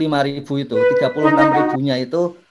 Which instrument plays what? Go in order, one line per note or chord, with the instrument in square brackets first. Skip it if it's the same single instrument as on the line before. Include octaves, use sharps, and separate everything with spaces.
[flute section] B4
D#4 D#5
D#4 D#5
F#4 F#5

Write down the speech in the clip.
ribu itu, 36 ribunya itu